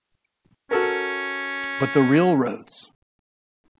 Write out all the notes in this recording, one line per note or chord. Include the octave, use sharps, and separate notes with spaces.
C#4 F#4 A4 A#4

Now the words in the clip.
But the real roads,